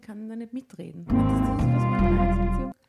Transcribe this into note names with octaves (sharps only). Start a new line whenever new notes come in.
G#1 D#2 C4
D#2 B2 G3 F4
E1 F#3